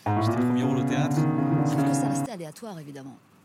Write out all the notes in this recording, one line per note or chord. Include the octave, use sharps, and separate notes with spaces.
G#2
A2
A#2
B2
C#3
D3
D#3
C#3
D#3
D3
C#3